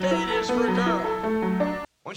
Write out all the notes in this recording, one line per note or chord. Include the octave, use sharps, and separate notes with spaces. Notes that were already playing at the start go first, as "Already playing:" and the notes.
Already playing: F#3
E4
A4
B3
F#3
E4
A4
A3
F#3
D4